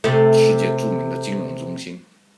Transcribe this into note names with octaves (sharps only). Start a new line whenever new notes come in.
C3 A3